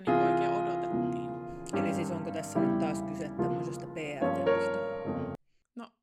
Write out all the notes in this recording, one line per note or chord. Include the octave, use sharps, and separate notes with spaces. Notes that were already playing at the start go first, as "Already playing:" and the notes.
C2 C3 E3 F4 G#4
E1 E2 C#3 F3
G#1 G2 G3 C#4 G4
F1 E2 C#3 G3 E4 G4
C#2 C#3 F3 A#3 F4
G2 F3 A#3 C#4 F4 C#5
A#4 C#5
G1 F2 C#3